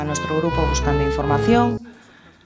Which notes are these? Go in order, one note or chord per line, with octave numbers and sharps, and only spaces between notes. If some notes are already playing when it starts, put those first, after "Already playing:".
Already playing: F2
C5
C2 C3 B4
A4
A1 A2 G#4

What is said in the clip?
a nuestro grupo buscando información.